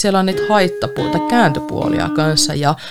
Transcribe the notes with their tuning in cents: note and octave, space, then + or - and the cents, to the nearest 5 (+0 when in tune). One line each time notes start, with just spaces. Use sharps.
G#4 -10
D#4 -45
D4 +35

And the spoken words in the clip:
siellä on niitä haittapu- tai kääntöpuolia kanssa ja